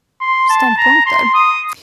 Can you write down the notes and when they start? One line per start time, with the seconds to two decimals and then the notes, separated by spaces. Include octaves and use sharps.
0.21 C6
0.50 A5
0.77 A#5
1.06 C6
1.34 D#6